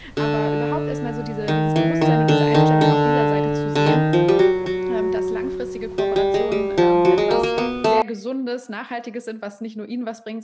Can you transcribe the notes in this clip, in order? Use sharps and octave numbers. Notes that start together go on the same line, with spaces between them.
D3
D#3
E3
D#3
D3
D#3
D3
D3
D#3
F3
G3
F#3
F#3
G3
G3
G#3
G3
F3
F#3
G#3
A#3
A#3
B3
A3